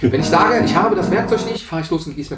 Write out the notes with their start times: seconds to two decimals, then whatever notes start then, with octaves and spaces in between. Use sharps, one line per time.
0.18 G#2 D#3 A#3 D#4
0.59 C#3 G#3 C4
1.00 C2 C3 F3 A#3
1.41 A#3